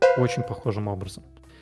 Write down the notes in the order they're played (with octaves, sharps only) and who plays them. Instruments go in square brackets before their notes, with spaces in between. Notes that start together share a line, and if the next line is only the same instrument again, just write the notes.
[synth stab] B4 C5 F5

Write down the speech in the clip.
очень похожим образом.